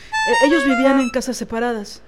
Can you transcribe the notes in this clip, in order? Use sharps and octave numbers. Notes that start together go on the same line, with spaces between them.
A5
A#5
C#5
F5
C#4
E6